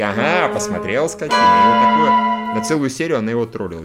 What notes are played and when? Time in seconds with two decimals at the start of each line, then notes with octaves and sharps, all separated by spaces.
0.13 G#3
1.31 A3 B4 D5 F5 G#5 B5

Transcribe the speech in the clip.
Ага, посмотрел, скотина. И вот такое... На целую серию она его троллила.